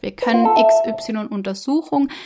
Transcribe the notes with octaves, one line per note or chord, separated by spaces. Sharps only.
B4
F4
A4
E5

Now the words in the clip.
Wir können XY Untersuchung